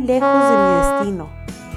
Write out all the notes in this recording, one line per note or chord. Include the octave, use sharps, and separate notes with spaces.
C#4